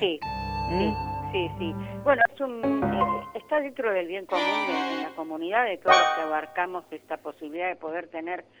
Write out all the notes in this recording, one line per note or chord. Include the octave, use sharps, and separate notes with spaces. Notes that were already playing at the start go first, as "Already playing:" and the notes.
C2 G2 D3 A5
A2 G3
C#4
C#2
C6
D4 D#4 G4 G5 B5 D6
C#4 F#4 C5
D#5 F#5 G5 C#6 D6